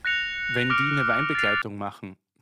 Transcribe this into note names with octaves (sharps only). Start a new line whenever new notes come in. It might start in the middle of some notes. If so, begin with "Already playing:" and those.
F#6 A#6 C#7 F7
D6 F6 A#6 D7
A6 C7 F7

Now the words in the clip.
wenn die eine Weinbegleitung machen?